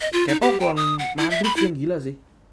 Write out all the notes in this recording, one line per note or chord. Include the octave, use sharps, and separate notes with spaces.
D#5
F4
D#4
G4
G5
D#6
F#5
E4
E5
B5
E4